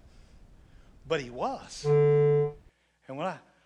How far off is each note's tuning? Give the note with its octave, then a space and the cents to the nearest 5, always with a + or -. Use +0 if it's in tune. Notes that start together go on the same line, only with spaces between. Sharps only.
D3 -5